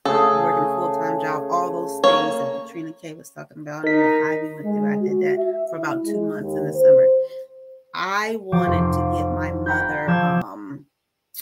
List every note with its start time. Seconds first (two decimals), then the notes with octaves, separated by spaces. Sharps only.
0.05 C#3 A3 G#4 A4
2.04 A#3 C#5
3.84 D#4 A#4 B6
4.63 G#3
5.02 F#4
5.37 E5
5.75 E4
6.06 G#3
6.41 D#2
6.75 C5
8.52 F3 G5 D6
8.67 F1 C6
9.66 F#5 G5 A#5 B5 G6
10.07 F3 A5 D6 E6 G6 G#6